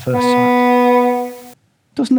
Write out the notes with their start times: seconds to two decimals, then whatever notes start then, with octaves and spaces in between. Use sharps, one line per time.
0.12 B3